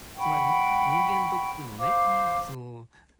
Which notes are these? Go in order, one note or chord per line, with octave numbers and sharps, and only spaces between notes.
F#5 G5 B5 C#6
C5 F5 D6